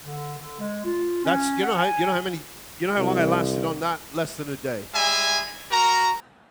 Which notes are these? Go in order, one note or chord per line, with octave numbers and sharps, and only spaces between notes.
D3
D3
G#3
F4
C#4
F#5
G#5
C2
G3 G#3 E5 G#5
F#4 A#4 A#5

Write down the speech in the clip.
That's, you know how, you know how many, you know how long I lasted on that? Less than a day.